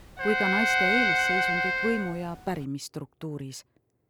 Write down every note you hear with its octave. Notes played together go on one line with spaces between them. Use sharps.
C5 F#5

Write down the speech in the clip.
kui ka naiste eelisseisundit võimu- ja pärimisstruktuuris